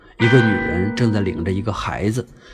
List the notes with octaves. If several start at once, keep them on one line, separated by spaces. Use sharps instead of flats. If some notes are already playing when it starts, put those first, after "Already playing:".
A#3 B4 G5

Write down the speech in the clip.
一个女人正在领着一个孩子。